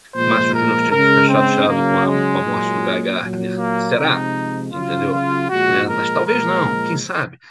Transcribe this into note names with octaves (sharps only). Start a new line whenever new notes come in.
A#2 F3 G#3 C5
A#4
C#3 G#3 A#4
C4
C#3 F#3 A#3
G#3
A#2 F#3
A#2 F#3
A#3
C3 F3 G#3 D#4
C#3 F#3 F4
F4
A#2 F3 G#3 F#4
A#4
A#2 F3 G#3 A#4